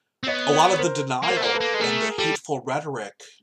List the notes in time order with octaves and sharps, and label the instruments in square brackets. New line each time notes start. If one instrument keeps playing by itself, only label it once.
[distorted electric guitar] C4
[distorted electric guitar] B3 [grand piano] C#5 D#5
[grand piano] B4 C#5
C#5
A#4 C5
[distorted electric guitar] A#3
[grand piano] A#4 C5
[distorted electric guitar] A3
[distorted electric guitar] A#3 [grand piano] A#4
[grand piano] A4 B4
[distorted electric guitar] A#3
G#3
[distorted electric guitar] A3 [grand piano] G#4 A#4
[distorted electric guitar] G3 [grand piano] G4 A4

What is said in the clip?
A lot of the denial and the hateful rhetoric